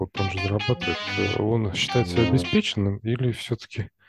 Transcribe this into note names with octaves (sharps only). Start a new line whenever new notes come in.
C3 G4
F4
D3
G#4
F3
B3
G#3
G2 B3
F2 G4
D#4
F4